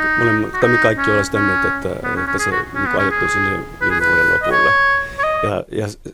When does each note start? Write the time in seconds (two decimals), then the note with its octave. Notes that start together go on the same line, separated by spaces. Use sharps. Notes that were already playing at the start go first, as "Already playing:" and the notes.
Already playing: D#4
0.54 F#4
0.62 D#4
0.97 C#4
1.33 C#4
2.04 B3
2.16 C#4
2.27 C#4
2.39 G#4
2.52 F#4
2.75 C#4
2.86 B3
2.98 C#4
3.11 G#4
3.82 B4
3.91 G#4
4.01 B4
4.42 D#5
4.52 C#5
5.19 C#5
5.23 D#5